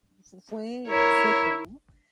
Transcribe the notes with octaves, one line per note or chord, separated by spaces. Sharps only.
E4 A#4 C#5